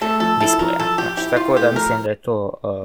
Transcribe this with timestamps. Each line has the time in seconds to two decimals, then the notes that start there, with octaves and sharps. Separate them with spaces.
0.01 A3 A4
0.20 F3 A4
0.40 E4 A4
0.59 F3 A#4
0.79 F3 A4
0.98 F3 G4
1.17 E4 G4
1.36 E4 F4
1.57 A3 G4
1.76 F3 A#4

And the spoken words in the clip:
displeja. Znaš, tako da mislim da je to...